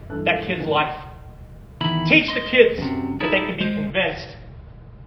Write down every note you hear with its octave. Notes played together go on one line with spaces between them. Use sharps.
G2 E3 A4 F#6
F1 G#2 B3 D4 A#4 G#5
E2 D#3 E4 B5
D#5 C6
F#2 C3
D#4 E4 G#4 A4 D5
G#3 C5